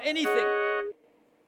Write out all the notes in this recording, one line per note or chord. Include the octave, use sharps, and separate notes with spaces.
G#4 C#5 D#5 F#5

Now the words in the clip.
anything.